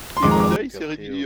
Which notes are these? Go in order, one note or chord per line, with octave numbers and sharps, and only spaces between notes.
C6
F2 D#3 G#3 D6
A#5
D6